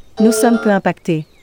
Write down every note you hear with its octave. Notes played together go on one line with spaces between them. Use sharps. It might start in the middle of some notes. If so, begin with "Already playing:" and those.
A3 G5
F5
A3
G5
D#2 F5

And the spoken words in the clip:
Nous sommes peu impactés.